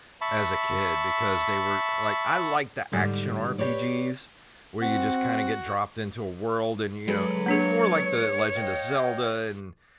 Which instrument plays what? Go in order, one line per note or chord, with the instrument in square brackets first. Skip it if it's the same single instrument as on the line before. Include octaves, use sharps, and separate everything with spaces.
[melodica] E5 A5 B5 C#6
[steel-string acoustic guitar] G#2 D3 G3
G4 B4 C#5 D5
[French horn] C4 [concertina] F#4 F#5
[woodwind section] F#3 [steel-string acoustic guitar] G#3 A4 B4
[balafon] A#3 D4 G#4 [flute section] C#5
[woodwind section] D#5 F5 G5